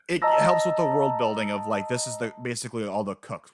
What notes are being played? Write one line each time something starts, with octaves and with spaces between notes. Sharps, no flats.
D#5 A5 A#5 E6 A#6